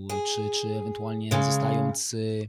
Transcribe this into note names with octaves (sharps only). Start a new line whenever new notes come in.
G#4
C#3 G#3